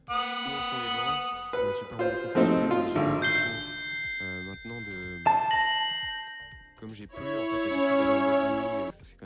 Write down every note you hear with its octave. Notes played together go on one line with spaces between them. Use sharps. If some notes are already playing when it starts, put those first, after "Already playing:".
F#5 D#6
B4
F4 C5
F3 A3 C4 D#4
F4
G#1 D3
G6 C7 G7
A5
A#6 F#7
E4 C#5
C#4